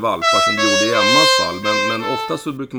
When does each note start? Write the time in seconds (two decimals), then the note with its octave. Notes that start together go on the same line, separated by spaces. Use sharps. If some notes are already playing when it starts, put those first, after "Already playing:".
0.23 E5
0.59 C#5
0.94 C5
1.64 C5
2.01 A4